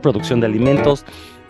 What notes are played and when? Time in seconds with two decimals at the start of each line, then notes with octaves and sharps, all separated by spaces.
0.19 E3 A4
0.38 F#3
0.62 C5 C#5
0.76 A#2 D#3 A3 F4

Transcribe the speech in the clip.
producción de alimentos.